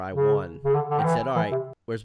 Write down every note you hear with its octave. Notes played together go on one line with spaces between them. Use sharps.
C#3
C#3
D3
D3
D#3
E3
E3
C3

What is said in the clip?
I won and said, "All right, where's